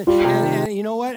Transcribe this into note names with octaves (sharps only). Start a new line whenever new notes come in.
G3 F4
C3
D#3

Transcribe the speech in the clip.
And, and, and you know what?